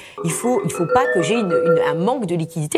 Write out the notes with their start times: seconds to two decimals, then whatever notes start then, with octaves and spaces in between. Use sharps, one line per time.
0.18 G#4
0.29 F#4
0.44 F#4
0.54 F#4
0.59 G#4
0.74 A#4
0.89 B4
1.05 D#5
1.20 G#4
1.35 A#4
1.50 B4
1.66 B4